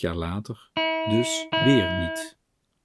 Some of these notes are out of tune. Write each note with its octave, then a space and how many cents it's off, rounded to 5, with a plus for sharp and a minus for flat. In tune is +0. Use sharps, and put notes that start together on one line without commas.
E4 -40
E4 -35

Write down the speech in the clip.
jaar later, dus weer niet.